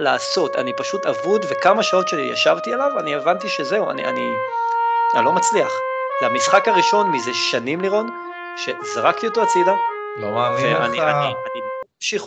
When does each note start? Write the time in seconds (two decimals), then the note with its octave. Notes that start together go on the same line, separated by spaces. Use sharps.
0.15 C#5
1.77 D#5
2.32 D#5
3.39 C#5
3.93 C5
4.47 A#4
5.55 C5
6.10 C#5
6.64 A#4
7.17 F4
7.72 F4
8.26 F4
8.80 G#4
9.34 A#4
9.88 G#4
10.42 C#5
10.95 C5